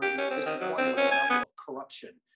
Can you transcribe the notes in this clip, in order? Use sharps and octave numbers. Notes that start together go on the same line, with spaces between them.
G4
C#4
C4
D#3
F#3
C4
C#4
G#5
B3